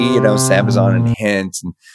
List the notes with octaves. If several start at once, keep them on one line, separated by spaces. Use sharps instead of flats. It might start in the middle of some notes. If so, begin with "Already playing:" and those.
Already playing: C3
A#2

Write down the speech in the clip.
you know Sambazon and Hint and